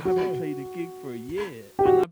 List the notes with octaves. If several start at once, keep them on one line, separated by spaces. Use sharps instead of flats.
F#4
G4
F#4